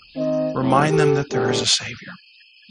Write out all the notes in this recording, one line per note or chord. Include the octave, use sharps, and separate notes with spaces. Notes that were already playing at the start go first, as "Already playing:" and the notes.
D#3 C4 D#5
A2 C3 F#3
G4 A4
A2 D3 G#3 B3 G4